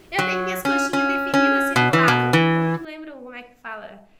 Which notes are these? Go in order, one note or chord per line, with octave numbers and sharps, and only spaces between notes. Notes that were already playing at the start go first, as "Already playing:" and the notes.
F#3
C#4
C#4
C#4
B2
E3
B2
E3